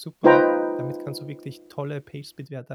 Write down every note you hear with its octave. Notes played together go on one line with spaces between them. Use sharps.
D#4 F4 B4 C5 G5 A#5